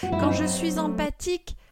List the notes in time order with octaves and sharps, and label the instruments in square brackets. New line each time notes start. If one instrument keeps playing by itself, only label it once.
[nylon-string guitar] F#4
E4
D#4
[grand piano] F#3 [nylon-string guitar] C4
[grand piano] F#3
A3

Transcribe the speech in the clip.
quand je suis empathique